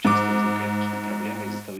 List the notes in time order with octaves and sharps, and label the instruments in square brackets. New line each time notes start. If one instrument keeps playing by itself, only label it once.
[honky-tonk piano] G#2 D6